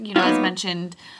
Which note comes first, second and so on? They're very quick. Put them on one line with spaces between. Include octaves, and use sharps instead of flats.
F4 C#5 B3 D#4 A#3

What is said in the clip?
you know, as mentioned,